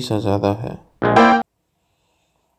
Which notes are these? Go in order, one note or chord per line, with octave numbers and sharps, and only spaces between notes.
A#1 G#3
A#3 E4 C5 D5 G5